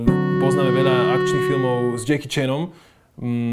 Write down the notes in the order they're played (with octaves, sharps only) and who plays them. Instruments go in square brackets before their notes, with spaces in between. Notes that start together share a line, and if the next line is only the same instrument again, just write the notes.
[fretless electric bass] D3 F#3 C4 [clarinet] F#4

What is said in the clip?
Poznáme veľa akčných filmov s Jackie Chanom.